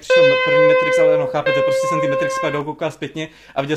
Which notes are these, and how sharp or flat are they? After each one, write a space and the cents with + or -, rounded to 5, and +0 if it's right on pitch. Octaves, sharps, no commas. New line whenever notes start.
C5 -35
C5 +25